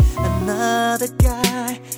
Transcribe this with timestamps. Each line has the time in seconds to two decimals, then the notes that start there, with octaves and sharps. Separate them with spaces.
0.17 D#2 A#2 E5 C6
0.41 F#4